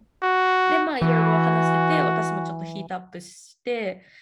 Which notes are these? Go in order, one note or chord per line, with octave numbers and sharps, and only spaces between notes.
F#4
E3 F#4